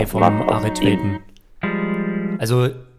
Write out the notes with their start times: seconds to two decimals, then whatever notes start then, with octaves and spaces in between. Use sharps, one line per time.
0.18 F#3 D#4
1.63 F3 G3 G#3